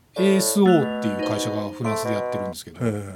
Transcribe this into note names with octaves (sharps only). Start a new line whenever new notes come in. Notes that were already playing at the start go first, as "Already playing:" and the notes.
A2 D5
A3 F#6 F7
B2
D#4 C5
A3 C6 D7
B2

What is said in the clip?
ASO っていう会社がフランスでやってるんですけど